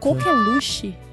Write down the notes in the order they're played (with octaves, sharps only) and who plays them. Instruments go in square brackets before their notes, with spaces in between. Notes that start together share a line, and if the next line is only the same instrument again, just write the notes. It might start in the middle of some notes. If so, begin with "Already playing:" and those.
[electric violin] D5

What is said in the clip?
Coqueluche?